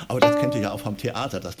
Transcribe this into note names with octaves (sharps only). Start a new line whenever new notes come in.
D4